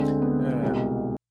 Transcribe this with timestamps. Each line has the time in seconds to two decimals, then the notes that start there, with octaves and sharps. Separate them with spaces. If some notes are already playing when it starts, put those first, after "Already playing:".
Already playing: D2 D3 G#3 C4
0.22 B3
0.62 C2 B2 G#3